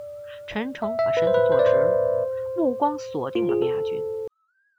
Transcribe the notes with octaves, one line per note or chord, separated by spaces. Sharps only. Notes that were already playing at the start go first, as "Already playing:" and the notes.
Already playing: D5
E5
E5
B4
C5
B4
C5
D5
C5
F4
G#4
A4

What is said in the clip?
陈诚把身子坐直了，目光锁定了边亚军。